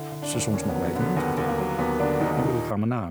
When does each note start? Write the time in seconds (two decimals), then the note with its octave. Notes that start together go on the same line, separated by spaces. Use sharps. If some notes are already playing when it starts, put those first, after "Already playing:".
Already playing: D3 E4
0.12 D3
0.22 D4
0.33 D#2
0.54 D#2 C#4
0.69 B3
0.75 F#3
0.86 B3
0.95 D3
1.01 B3
1.16 D#2 B3
1.37 D#2
1.48 A#3
1.58 F#3
1.78 D#2 B3
2.00 D3 D4
2.20 D#2 D#4
2.33 D4
2.41 A#2 D#4